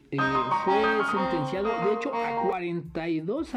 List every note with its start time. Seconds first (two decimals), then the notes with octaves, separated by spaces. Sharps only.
0.18 D#4 D#6 G6
0.35 C6 D#6
0.51 A#5 C#6
0.67 C#4 G5 A#5
0.84 D#6 G6
1.00 C#6 F6
1.09 D#6
1.16 C4 A#5 C#6
1.65 A#3 D#6
1.73 C#6
1.82 C6 D#6
2.13 A#3 A#5 C#6
2.37 G5 A#5